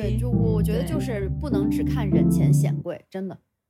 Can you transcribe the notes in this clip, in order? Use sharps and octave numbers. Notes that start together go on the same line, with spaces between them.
B1
A2 E3 G3
C2
C3 G3
D2
C3 G3 D4
D2
C3 F3 A3 E4
D3